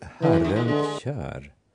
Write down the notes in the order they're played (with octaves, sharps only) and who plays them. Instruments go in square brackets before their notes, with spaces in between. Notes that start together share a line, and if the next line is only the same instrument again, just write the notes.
[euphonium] E3 [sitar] G#3
[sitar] A2
D3
G#3
[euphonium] D3 [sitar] G#3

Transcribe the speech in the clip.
Herren kär,